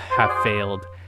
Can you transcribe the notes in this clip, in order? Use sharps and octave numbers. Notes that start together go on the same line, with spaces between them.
C5
F#4
D5
G#4
C5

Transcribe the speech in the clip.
have failed.